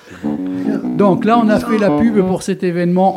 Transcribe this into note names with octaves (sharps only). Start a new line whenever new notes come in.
D2
F#2
A1
B1
E2
D#1
E1
E2
A#1
D3
D2
F#3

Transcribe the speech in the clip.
Donc là, on a fait la pub pour cet événement.